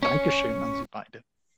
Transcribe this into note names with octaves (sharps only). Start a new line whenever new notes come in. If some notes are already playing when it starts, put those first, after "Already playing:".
C#4 C#5